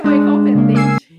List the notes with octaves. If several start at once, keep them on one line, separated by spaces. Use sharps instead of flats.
G#3 D4
C#3 A#3
A#3 G#5 E6 C7